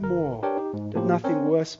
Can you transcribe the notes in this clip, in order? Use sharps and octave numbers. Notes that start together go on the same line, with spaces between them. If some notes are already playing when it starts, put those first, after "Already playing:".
G1 A#4
D4 G4 A#4 B4 C#5 G5
D#4 G4
G#2
A2 F3 A#3 G4
C4 C#4 A#4 C#5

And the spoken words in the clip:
more, that nothing worse